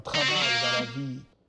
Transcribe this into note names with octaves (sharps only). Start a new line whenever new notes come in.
D#4
C4
F#4
F#3
A#3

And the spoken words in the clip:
travail dans la vie